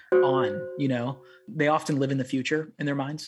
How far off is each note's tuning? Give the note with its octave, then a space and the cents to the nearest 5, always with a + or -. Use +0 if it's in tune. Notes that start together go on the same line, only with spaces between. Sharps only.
F#4 +0 C5 +0